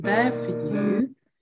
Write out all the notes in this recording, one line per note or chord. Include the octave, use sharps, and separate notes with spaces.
B2 A#3 D#4 A#4 D5
G#3 D4 G#4 D5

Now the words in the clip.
there for you